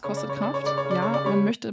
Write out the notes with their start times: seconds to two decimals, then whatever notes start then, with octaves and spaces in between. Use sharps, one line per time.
0.04 C#3 C#5
0.17 D5
0.24 C#3
0.29 C#5
0.42 C#4 D5
0.54 C#5
0.64 C#3 D5
0.78 C#5
0.85 C#3
0.91 D5
1.02 C#3 C#5
1.14 D5
1.24 G3 C#5